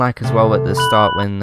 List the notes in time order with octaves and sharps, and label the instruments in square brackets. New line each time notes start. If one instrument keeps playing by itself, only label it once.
[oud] E2 A3 [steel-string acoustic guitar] C3
[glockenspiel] B5 F#6 F#7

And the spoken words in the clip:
like as well at the start when